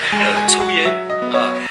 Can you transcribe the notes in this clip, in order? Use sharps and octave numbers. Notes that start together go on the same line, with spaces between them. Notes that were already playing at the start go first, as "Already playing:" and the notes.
G#3 G#5
G#5
F#4
F#5
F#3 E5
D#5
B3
C#5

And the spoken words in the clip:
呃，抽烟啊